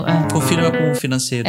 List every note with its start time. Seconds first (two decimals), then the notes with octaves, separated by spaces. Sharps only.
0.07 D3 D#4
0.24 G#2
0.40 G#2 C3
0.57 B3
0.74 B3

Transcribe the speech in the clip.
É. Confirma com o financeiro.